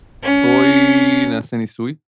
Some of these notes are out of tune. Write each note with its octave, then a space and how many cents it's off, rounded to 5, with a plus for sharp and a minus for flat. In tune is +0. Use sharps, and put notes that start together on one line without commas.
C#4 +25